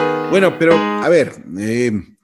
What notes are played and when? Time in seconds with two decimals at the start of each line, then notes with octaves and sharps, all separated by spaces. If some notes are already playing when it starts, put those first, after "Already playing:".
Already playing: D#3 B3 G#4 B4
0.70 G#3 D#4 G#4